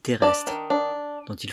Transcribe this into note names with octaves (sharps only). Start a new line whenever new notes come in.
D4 D5
D#3
D4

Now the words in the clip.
terrestre, dont il